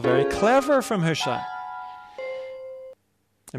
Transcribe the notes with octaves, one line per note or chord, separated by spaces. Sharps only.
C#4 F4 G#4 A4 B4 F5
D5 G5 D#6
F#5 G#5 A5 B5 F6
C5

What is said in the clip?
very clever from Hushai. It